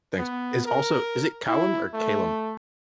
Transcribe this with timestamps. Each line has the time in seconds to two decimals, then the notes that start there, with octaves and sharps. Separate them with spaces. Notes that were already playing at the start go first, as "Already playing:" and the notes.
0.18 B3
0.66 A#4
1.47 E4
1.94 A3